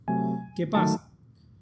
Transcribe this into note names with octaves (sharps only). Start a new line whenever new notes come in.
C3 F#3 A3 G#5
D#3 F#3 A3 A5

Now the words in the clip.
¿Qué pasa?